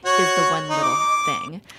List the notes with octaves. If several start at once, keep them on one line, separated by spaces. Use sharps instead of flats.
F#4 C#5
D#4
D6